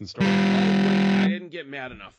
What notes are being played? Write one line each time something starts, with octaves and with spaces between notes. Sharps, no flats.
G3 F4